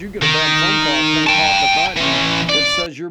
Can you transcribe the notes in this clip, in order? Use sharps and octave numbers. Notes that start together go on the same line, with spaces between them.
D#3
G5 A5
E3 C#4
D5